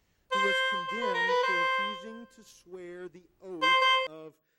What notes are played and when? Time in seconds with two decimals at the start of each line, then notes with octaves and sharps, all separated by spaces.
0.32 C5
0.88 C5
1.01 B4
1.14 A#4
1.28 B4
1.43 C5
3.63 C5
3.82 C5